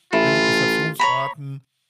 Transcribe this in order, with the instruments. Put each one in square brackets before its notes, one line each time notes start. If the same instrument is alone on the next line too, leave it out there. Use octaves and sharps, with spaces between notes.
[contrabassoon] A1 [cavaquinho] E4 [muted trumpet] F4
[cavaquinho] C#5 A#5 B5